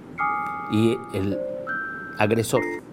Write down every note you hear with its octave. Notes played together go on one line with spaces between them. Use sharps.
G#5 D6 D#6 F6 C7 C#7
C5 D5
E6 F#6 G6
D4 F4 A4 A#5 A#6 C7